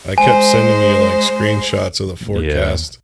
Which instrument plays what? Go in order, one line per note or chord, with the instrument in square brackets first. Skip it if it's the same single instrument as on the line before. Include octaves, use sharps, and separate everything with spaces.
[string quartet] G#3 C5 [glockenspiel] G#5